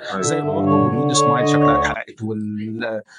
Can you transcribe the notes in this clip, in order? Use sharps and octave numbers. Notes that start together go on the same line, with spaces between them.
D3 E5
G2
D3 C#5
D3
D3 C#5
D3 D#5
D2 C#5